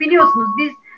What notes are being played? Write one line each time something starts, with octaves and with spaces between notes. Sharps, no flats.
C#6